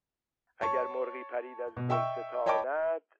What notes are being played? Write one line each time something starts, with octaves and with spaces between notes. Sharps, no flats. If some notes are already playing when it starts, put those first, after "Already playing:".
C#5 A5 C#6
B2
D#5 E5 G5 C#6 E6
C#5 D#5 G5 A5 B5 D6